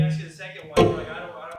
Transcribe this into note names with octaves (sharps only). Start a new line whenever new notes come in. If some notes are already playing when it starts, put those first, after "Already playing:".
Already playing: D#3
G#2 F3 A3 C5